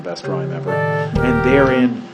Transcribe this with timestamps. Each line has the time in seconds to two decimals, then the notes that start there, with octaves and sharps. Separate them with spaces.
0.24 C#3 G4
0.68 A2 D#3 A4 D5
1.15 D#1 G4 A#4